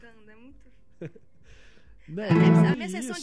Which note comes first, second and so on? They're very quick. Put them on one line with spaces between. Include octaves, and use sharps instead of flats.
E3 A3 F#3